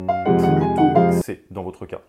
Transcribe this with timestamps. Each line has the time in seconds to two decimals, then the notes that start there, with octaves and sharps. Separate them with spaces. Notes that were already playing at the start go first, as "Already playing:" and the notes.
Already playing: F#2
0.08 F5
0.25 F2 C3 F3 G#3 F#5
0.43 F#5
0.61 G#5
0.78 F#5
0.94 F2 C3 F3 G#3 F5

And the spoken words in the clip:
plutôt mixée dans votre cas.